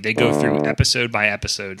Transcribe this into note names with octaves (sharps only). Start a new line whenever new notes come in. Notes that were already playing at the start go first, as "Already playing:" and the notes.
D2